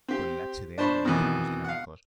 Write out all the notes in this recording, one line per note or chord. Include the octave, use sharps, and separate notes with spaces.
C4 G4
D4 C5 A5 B5 C#6
F2 B2 D#3 E3
F5 F#5